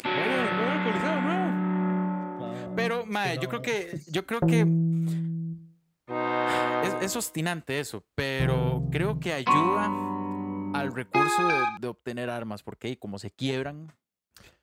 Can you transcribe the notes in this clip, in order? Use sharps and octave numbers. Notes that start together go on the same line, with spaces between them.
F#3 D4
E3
B2 D#4 C5
C2 C3 D#3 F3
G2 F#3 B3 C6 C#6 D#7
F4 G#4 G#5 D#6
G5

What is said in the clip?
Vaya, vaya al Coliseo de nuevo. No, Pero, mae, yo creo que, yo creo que es, es obstinante eso, pero creo que ayuda al recurso de, de obtener armas, porque ahí como se quiebran,